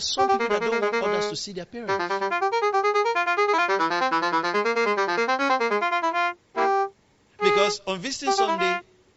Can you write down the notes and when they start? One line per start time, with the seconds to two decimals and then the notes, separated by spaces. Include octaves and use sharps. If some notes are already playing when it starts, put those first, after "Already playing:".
0.19 G4
0.29 G4
0.40 A#3
0.50 G#3
0.61 A#3
0.72 A#3
0.83 G#3
0.93 A#3
1.04 G#3
1.89 G3
1.99 F3
2.10 G3
2.21 G3
2.32 F4
2.42 G4
2.53 A#4
2.63 G#4
2.74 G4
2.84 G#4
2.95 G#4
3.06 A#4
3.16 F4
3.27 F4
3.38 G#4
3.48 G#4
3.53 E4
3.59 F4
3.70 G3
3.80 E3
3.91 F3
4.01 C4
4.12 E3
4.22 F3
4.33 E3
4.44 F3
4.54 G#3
4.65 A#3
4.76 A#3
4.86 G#3
4.98 G3
5.08 F3
5.18 A#3
5.29 C4
5.40 C#4
5.50 C4
5.61 A#3
5.71 G#3
5.82 F4
5.92 F4
6.03 E4
6.14 F4
6.57 A#3 E4 G4
7.42 G#4
8.27 G4
8.38 G4
8.48 E4
8.59 F4